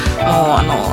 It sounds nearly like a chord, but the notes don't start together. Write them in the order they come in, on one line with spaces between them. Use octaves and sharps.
E5 G5 D#6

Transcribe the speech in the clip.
もうあの